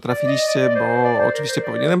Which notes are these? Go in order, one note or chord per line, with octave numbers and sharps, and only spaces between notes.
D5
D#5
D5
D5
C5
D5
C5
A#4
C5
D5